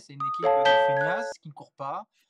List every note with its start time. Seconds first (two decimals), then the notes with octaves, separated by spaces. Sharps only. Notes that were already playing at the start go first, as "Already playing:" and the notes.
0.20 D#6
0.43 A4 C#5 F5 A5
0.65 C#5 A5 G6 B6 G7
0.97 F#6 G#6